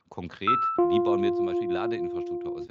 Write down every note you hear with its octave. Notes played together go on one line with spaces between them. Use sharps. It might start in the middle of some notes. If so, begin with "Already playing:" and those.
E6
F4